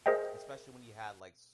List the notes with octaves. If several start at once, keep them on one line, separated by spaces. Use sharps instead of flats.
G#4 A#4 C5 D#5 E5 G5